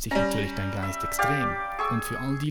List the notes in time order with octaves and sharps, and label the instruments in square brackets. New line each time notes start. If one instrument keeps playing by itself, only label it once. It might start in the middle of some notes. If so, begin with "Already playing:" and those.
[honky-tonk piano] G3 C#4 [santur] A#5
[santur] E5
G4 D5 F5
G#4 C#6 E6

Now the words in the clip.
sich natürlich dein Geist extrem. Und für all die